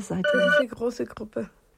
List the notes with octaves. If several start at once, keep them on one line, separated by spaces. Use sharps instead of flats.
D5 F#6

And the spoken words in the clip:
Seid ihr das ist eine große Gruppe.